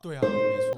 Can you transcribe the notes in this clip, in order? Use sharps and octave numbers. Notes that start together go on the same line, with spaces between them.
C5